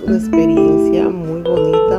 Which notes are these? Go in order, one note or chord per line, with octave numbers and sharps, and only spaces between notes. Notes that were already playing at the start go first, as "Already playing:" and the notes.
A3
E4
G4
B4
A4
A4